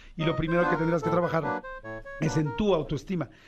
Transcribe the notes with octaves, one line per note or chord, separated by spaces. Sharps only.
F#3 D#5
C5
B3 D4 F4 B4
A#4
A2 A4
B4
F#3 A#3 D4 B4
C5
A2 C#5
C#5
F#3 A#3 D4 B4
A#4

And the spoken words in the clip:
Y lo primero que tendrás que trabajar es en tu autoestima.